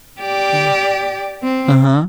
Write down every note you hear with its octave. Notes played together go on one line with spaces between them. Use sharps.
G4 D5
C4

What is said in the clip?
Y yo. Ajá.